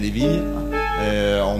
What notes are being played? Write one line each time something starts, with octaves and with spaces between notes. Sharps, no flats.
G#3 D4
A4 G#5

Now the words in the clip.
des vignes. on